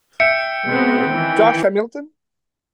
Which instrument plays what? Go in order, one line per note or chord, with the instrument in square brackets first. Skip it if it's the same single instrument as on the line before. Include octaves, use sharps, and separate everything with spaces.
[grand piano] E5 [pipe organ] G5 [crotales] C#7
[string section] B2 B3 C4
D#3 E3